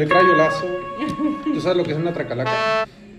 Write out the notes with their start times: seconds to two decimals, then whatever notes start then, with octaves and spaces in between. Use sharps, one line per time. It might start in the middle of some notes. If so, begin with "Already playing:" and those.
0.11 C#5
2.46 A3